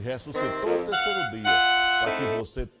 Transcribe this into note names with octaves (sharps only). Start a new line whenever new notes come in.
C3 D#3 C4
F2
F5 F#5
F4 E5 F#5
A3 C4 D#4 E4 A4